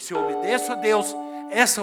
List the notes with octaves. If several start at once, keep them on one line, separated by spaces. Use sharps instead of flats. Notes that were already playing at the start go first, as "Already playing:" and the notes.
D4 G#4 A#4 F#5 A5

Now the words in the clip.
Se eu obedeço a Deus, essa